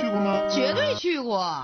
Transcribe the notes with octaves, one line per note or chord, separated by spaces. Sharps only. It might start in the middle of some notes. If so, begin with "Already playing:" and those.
Already playing: D#4
G3
G3 D#4
G3
G#2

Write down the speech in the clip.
去过吗？绝对去过。